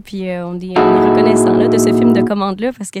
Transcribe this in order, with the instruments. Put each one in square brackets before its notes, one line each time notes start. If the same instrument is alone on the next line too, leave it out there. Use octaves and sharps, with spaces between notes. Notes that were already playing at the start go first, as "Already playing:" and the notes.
[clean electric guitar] A#2 D#4 E4 F#4 G#4 A4